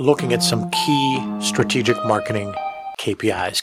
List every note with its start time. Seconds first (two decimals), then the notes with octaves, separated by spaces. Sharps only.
0.20 F3
0.73 A5
1.15 G#2
1.88 D#5
2.57 G5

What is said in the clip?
looking at some key strategic marketing KPIs,